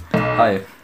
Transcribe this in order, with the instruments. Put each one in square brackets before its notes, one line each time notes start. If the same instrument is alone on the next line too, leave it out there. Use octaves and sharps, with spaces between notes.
[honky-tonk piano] B1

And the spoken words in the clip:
Hi.